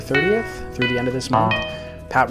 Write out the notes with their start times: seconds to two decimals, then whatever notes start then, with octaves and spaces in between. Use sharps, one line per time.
0.15 F#4
0.82 B4
1.33 A2
1.51 D#5